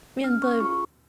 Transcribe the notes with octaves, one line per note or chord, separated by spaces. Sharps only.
C#4 F6
C#6
F4 G#4 C#6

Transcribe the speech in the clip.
面对